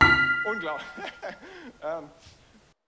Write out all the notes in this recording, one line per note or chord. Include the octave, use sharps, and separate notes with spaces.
F6 B6